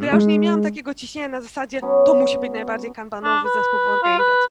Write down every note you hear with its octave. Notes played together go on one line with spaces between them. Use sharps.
G#3
F#3 B3 C#4
D4
B4
F4
B4